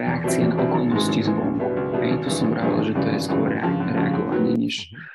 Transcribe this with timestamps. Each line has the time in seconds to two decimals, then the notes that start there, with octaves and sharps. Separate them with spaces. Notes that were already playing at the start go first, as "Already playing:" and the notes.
0.07 E2
0.24 B2 G3 C4 E4
0.41 E2
0.57 B2 G3 C4 E4
0.74 G#1
0.92 G#2 E3 G#3
1.08 G#1
1.25 G#2 E3 G#3
1.43 C#2
1.59 B2 G3 B3 E4
1.77 C#2
1.93 B2 G3 B3 E4
2.10 G#1
2.27 G2 E3
2.44 G#1
2.62 G2 E3
2.78 G#1
2.95 F#2 C#3 E3 G3
3.12 G#1
3.29 F#2 C#3 E3 G3
3.46 F#2
3.63 C#3 F3
3.80 F#2
3.97 C#3 F3
4.14 F#2
4.31 D#3 F#3 B3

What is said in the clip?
reakcia na okolnosti zvonku. Hej, to som vravel, že to je skôr reagovanie, než,